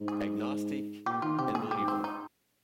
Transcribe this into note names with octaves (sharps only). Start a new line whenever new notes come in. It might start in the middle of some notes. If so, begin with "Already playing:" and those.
Already playing: G#2
G#4
A#2 G4
D#3 F4
C3 G4
G#2
A#2 G#4
G4
G#2
C4
D#4